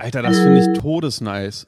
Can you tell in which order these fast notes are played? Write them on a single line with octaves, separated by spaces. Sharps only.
F#3 E4 A#4 G#4